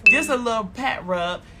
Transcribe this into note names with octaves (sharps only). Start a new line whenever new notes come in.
E7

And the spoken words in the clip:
just a little pat rub,